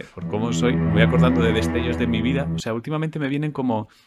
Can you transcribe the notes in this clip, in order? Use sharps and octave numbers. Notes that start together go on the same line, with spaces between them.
E2 E3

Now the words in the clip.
Por cómo soy, me voy acordando de destellos de mi vida. O sea, últimamente me vienen como